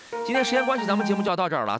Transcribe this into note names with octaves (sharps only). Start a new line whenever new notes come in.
A#3 A#4
G5
A#3
G5
G#3 A#5
G5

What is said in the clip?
今天时间关系，咱们节目就要到这儿了。